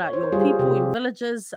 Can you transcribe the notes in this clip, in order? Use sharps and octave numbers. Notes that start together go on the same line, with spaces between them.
C#5
C5
A#4
G3 F4 G#4
C3 G4